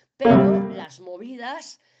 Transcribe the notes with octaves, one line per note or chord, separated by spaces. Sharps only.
A#3
C3
G3